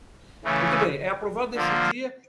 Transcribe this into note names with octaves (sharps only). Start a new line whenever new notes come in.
C#3 E3 A3
D3 F3 A#3